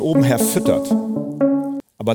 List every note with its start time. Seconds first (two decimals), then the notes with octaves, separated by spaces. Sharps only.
0.15 C#4
0.40 A3
0.65 C#4
0.91 A3
1.16 D3
1.41 C#4